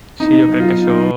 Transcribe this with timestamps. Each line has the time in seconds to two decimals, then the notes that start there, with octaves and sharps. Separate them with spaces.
0.20 B3 D#4
0.47 F#3
0.60 F4
0.73 B3